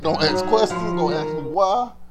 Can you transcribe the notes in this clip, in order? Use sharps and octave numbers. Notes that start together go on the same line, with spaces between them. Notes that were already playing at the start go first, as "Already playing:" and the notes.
G2
F#3 D#4
F3 E4 F4
D#3 A#4